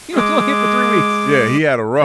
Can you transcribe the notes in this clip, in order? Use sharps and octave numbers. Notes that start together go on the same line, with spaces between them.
G#3 D6